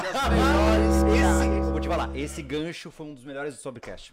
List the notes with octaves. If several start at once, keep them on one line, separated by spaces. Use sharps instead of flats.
C#2 E3